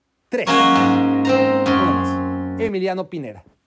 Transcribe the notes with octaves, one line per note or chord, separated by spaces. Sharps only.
F#3 G#3 A#3 C#4 A#4 C#5
G#2
C4 C5 A#5
F#2 C#5 C6